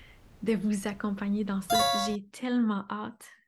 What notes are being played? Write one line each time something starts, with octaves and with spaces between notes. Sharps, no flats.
C#5 F5 B5